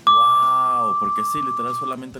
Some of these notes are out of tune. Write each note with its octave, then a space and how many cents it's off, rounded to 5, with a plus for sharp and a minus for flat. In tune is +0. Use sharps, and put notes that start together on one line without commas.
D6 -5